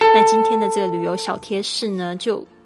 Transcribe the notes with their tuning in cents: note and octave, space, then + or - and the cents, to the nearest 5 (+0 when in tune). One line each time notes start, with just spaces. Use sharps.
A4 +15